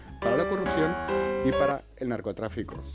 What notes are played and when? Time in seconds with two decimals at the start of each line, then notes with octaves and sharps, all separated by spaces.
0.22 G3 D5
0.66 E2 C#5
1.08 G3 C5
1.52 C#5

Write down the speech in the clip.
para la corrupción y para el narcotráfico